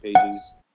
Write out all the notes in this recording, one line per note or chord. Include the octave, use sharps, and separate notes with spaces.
F#5